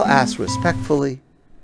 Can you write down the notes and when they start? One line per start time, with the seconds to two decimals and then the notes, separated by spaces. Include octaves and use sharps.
0.05 G#3 B3
0.46 G2 A#2 C4 B5